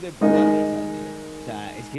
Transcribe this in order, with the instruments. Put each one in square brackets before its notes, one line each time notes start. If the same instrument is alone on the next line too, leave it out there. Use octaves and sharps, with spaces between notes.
[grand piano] D#3 G#3 D#4 A#4 D#5